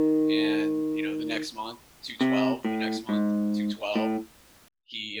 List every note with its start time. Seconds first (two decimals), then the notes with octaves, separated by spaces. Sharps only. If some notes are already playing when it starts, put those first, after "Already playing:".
Already playing: D#3
2.21 C3
2.65 A2
3.09 G#2
3.96 A2